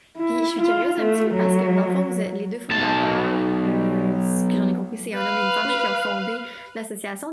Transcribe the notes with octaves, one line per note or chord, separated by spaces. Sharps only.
E4
F4
A3
F#3
B1 A5
B4 F5